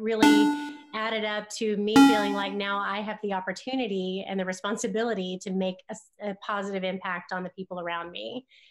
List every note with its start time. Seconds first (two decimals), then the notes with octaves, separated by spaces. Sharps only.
0.23 D4
1.96 C#4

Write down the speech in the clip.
really added up to me feeling like now I have the opportunity and the responsibility to make a, a positive impact on the people around me